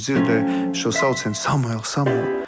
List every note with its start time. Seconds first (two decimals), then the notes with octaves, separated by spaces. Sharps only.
0.15 F3 F#3 A3 C4 C#4 F4
0.96 E5 C6
2.06 B3 C#4 E4 F4 G4 D5